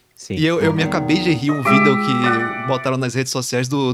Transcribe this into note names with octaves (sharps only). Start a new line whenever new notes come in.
G2 G#4 A#4
E2 D#3
D#5
G#3 F4 G4 E5 D6
D5 F#5